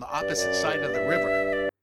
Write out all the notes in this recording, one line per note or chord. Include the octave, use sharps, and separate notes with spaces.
D5
G2
F#2 D5
A2
G2
F#2
G2
E5
D5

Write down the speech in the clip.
the opposite side of the river.